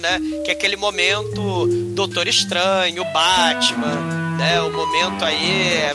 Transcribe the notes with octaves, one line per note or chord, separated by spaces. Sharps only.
D#4
D5
G#4
A2
G3
F4
G6
G3
E5
B3
A#2
E3
G#4
B5
G2
D#2
A2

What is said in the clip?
né? Que é aquele momento Doutor Estranho, Batman, né? O momento aí é